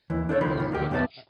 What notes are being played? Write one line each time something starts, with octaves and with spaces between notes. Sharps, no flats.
D#2 E3
D4 A4 C5 C#5
C#2 D#3 F3 B5
A#2 D#3
D2 A#3 G4
B1 F2 B3 C5 A5